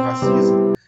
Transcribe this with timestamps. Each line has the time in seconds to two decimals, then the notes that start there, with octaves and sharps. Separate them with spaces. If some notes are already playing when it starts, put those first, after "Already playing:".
Already playing: C4
0.22 C3 G3 B3 E4